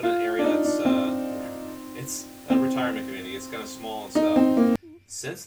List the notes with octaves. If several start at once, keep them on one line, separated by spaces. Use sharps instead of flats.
F4
D4
D#4
D4
C4
C4
D#4
C4
A#3